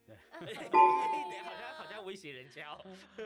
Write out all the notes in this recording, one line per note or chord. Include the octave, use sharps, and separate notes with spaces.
F#4 A5